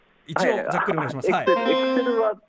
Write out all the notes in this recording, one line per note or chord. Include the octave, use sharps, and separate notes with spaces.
C5
A#3
C4